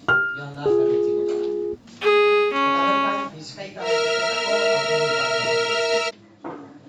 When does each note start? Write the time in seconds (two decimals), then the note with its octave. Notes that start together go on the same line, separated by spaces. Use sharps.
0.08 F6
0.66 F4 G#4
2.01 G#4
2.53 C#4
3.78 A#4 E5 F6